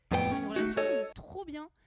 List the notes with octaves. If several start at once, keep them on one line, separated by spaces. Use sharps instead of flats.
F2 A2 B3 A4 G5
C#4
A3 D#4 F#4
A4 C#5 D#5